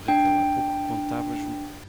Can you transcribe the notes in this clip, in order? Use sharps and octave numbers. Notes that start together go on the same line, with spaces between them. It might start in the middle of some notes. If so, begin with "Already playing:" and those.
D4 G5